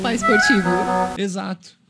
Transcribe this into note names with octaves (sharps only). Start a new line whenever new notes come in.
E5
F#5
G#5
F#3 B3
F#3 B3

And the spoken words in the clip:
Pai esportivo. Exato.